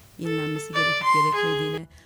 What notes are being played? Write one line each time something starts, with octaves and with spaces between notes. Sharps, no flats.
A4
D5
C6
G#4